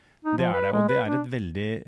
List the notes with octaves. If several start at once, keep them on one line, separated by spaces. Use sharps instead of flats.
D#4
F3
B4
G#3
B4
D4